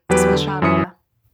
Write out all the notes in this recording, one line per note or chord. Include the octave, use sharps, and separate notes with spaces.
E2 F#3 G4 B4 D7
D3
F#2 E3 E5 D#6 C#7